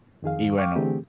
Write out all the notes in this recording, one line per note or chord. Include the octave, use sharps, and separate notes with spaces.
F2 D#3 G#4 F5
F5 G5 C#6 D6 F6
D3 E3 A3 C4 G4 G#4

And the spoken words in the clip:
y bueno,